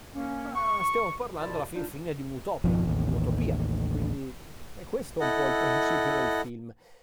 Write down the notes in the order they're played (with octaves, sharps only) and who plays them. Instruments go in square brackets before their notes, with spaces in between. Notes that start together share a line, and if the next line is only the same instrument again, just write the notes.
[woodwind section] A#3 C#4
C#6
C2 B2 E4 F4 D5 A5
D4 D#4 F4
[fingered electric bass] G#1 F2 B2 F3
A1 D#2
[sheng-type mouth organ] E4 A4 D#5 F#5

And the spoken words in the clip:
ma stiamo parlando alla fin fine di un'utopia, di un'utopia. Quindi è questo un po' il principio del film.